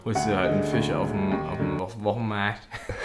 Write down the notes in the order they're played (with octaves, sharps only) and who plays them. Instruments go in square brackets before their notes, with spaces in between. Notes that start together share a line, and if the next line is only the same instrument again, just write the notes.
[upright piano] D2 F#5
D3 G#3 D#5
D2
D3 G#3
D#2
D3 F#3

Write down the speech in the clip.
Holst dir halt einen Fisch auf dem, auf dem, auf dem Wochenmarkt,